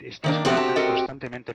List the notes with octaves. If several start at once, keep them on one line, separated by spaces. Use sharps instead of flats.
D#3 A#3 D4
F3 A3 B3 C4 F#4 G4
A5
A4 A#4 D#5